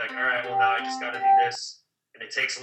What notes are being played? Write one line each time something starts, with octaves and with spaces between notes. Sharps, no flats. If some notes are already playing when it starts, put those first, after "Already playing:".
Already playing: C6
C4
G4
C4
G4